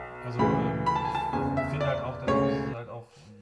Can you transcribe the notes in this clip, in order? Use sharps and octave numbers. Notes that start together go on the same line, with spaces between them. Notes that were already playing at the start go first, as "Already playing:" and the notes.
Already playing: B1
D2 C#3 E3 G#3 B5
B5
A5
G#5
A5
F#1 E2 C#3 G#5
E5
D5
D2 C#3 G#3 C#5